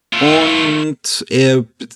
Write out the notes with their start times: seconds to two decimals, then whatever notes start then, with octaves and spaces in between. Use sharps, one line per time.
0.13 A3 F4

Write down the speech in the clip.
und er